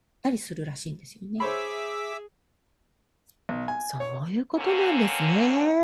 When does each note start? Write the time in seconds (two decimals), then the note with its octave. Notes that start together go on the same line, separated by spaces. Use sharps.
1.40 G#4 C5 C#5 E5 B5 D6 E6
3.49 B1
3.68 G#5
4.00 C#5
4.57 B2 D3 A#3 C4 C#4